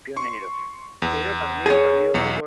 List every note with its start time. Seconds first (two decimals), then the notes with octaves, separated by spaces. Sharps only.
0.16 C6 C#6
1.02 E2
1.66 G#4 C#5
2.14 B1 E2 C#7